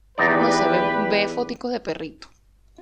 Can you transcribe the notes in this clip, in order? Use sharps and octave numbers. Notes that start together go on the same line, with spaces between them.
E2 D#4 G4 B4 D5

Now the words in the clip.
no sé, ve, ve foticos de perrito.